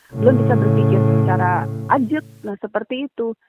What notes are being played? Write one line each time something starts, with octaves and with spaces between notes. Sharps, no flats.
A2 C#3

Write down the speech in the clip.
belum bisa berpikir secara ajak, nah seperti itu.